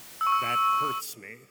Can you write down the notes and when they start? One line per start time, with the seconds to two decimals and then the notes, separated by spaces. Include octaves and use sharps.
0.21 E6
0.27 C#6
0.32 E6